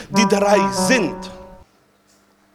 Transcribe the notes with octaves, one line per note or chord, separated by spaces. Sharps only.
G3
G3
F#3